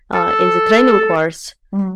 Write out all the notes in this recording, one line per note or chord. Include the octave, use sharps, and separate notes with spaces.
A4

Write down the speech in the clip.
uh, in the training course, mm.